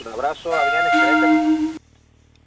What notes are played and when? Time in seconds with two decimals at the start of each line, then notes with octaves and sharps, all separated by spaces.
0.51 F5
0.92 D#4